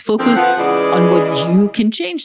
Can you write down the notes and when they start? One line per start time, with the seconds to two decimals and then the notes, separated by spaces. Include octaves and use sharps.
0.19 D3 D#3 F3 C4
0.36 F3 B3 F#5
0.57 C#3 E3 G#3 G#4 D5 D#5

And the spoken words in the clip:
Focus on what you can change.